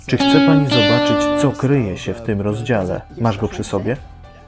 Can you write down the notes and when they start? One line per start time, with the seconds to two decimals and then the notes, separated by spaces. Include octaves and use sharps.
0.20 C#4
0.71 D4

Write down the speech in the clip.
Czy chce pani zobaczyć, co kryje się w tym rozdziale? Masz go przy sobie?